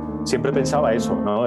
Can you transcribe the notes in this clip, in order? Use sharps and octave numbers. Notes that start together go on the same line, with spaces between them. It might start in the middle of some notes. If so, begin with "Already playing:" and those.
Already playing: D#2 D4 D#4
A3
D#3
D#2 C4
D#2
A3 A#3
C4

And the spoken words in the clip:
siempre pensaba eso, ¿no?